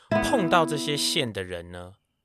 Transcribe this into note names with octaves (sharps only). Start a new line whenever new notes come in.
B3 E4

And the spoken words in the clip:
碰到这些线的人呢，